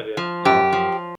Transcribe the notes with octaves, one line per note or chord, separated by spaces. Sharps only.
F3
F#2 G4
F3